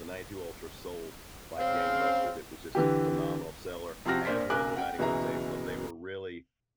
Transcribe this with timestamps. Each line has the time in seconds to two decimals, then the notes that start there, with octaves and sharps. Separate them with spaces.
1.58 C#3 C4 F5
2.75 D3 E3 G4
4.05 C3 F3 C4 F#4 F6 A#6
4.25 A#1 A#3 C5 D5 B6
4.50 F#1 B1 A#4 G#5 D6 F#6
4.76 F#5 G5
4.98 F#1 B2 E3 G#4 E5 A#5